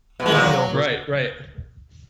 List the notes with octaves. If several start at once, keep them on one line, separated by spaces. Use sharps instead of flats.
B2
G#3
A#2
F#3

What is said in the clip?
can be over. Right, right.